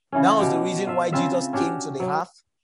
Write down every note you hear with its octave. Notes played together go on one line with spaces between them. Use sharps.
C#3 E3 C#4
B2 F#4 G4
F4 E5
C#3 C4 F4 E5
C#4 D4 F#4 G4
F#3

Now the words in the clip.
That was the reason why Jesus came to the earth.